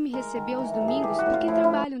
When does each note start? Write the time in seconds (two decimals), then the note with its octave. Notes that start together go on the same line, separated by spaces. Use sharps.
0.13 G#3 A#4
0.36 D#3
0.58 E3 A#4
0.74 A4
0.81 G2
0.88 G#4
1.04 E3 G4
1.19 F#4
1.26 A2
1.33 F4
1.48 F3 E4
1.64 E4